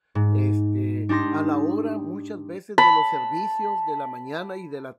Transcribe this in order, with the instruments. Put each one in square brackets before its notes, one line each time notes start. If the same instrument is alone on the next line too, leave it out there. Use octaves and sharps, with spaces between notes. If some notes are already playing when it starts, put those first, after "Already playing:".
[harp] G#2
D4 D#4 G4 C6 A#6
[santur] A5 B5